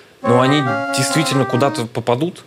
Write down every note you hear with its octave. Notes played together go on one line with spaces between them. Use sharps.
C4 C#5
G4 D#5
C#4 F5
C#4
C4
G4
D#4